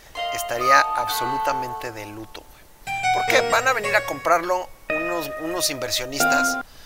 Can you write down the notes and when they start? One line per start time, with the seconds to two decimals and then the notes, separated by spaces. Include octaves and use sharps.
0.15 D#5 F5 C6
0.57 D#4 D5 D#5 D#6
0.76 F#5 G#5 A5
1.08 A3 A4 F#5 G6
2.87 G5
3.03 F#5
3.28 A#3
3.50 A#5
3.84 C#5
4.90 D#5
6.20 C4 F5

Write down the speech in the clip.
estaría absolutamente de luto. Porque van a venir a comprarlo unos, unos inversionistas